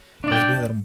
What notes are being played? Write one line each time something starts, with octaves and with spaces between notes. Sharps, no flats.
D4 D5 G5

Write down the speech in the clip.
o les voy a dar un